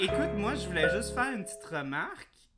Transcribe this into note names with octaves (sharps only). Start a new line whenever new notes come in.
C#2 F3 G#4 E5
C5